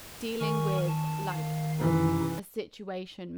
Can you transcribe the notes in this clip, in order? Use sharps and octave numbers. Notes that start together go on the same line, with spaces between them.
D#3 A#4 G#5 C#6
A5
F5
F#2 C3 E3 D#4